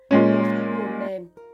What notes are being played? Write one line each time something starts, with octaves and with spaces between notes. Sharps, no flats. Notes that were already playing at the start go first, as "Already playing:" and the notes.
A#2 G#3 C#4